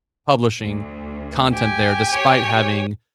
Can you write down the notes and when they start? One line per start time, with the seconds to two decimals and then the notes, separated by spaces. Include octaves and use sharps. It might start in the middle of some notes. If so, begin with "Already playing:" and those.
0.60 D2
1.52 G4 G#5
2.14 C#5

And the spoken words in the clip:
publishing content there, despite having